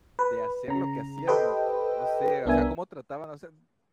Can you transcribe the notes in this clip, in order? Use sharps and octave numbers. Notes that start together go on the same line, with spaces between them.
B4
C#3 A#5
G4 A4 B4 C5 D#5 G5
C2 B3 D4 A#4 E5 G#5